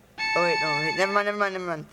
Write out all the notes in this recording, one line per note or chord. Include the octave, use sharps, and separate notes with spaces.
A5 C#7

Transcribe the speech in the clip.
Oh wait, no, wait, never mind, never mind, never mind.